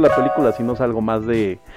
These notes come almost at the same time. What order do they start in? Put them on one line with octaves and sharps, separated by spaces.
D#5 C#5 F#5